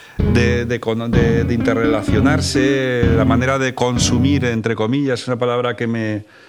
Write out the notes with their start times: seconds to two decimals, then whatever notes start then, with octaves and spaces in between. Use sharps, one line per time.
0.19 F2 C#3 G#3
1.13 F2 C#3 A3
1.37 B3
1.60 C4
1.84 D4
2.08 F2 C3 C#4
2.55 D4
3.02 F2 C3 C4
3.11 C#4
3.20 C4
3.96 F#2 D3 B3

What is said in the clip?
de, de- de interrelacionarse, la manera de consumir, entre comillas, es una palabra que, me,